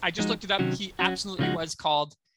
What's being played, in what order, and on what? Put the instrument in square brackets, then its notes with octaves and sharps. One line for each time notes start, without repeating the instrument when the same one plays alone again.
[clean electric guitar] F3 G#3 D#4 F#4
C3 D#3 F#3 C#4 F#4
F#3 C#4 F#4
C#3 F3 G#3 D#4 F#4